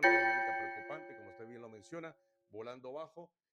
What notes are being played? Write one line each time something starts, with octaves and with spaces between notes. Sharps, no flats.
F4 C#5 G5 G6 A6 C#7